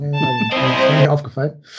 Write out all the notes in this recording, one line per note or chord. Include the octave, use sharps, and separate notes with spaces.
A5
C4 E4 C5 D#5 D#6